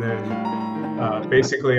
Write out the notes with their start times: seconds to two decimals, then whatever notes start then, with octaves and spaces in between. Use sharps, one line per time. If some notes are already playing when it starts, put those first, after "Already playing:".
Already playing: A2
0.08 G3
0.30 A2 F5
0.45 A#5
0.53 A2
0.60 A#5
0.75 D#3
0.97 G3
1.19 F3